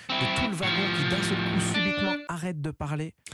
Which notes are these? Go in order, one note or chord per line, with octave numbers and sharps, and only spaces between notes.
C4 E4
A2 F3
D4